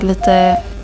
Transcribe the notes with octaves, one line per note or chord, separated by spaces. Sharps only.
F5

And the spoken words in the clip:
lite